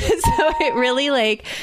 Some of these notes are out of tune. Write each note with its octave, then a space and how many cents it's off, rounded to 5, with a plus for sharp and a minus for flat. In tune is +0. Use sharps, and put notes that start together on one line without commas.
A#5 -10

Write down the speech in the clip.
So it really like